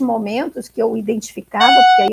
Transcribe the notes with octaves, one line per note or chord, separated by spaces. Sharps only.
F#5